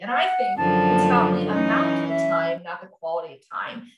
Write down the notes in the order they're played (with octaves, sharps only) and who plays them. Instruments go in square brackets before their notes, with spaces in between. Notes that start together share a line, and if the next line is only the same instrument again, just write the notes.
[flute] F#5
[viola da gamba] F#2 D3 F3 [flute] A5
[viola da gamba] E3 C#4 [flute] D#4
[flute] E5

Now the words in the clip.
And I think it's about the amount of time, not the quality of time.